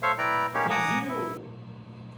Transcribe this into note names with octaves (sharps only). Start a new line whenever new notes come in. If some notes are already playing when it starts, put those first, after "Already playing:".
A4 C5 C#5 E5 F5
E4 B4 D5 G5 A#5
A#3 C#4 D#4 G4 G#4 C#5
F#5 G#5 A#5 D6 D#6
E4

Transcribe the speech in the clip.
Brasil,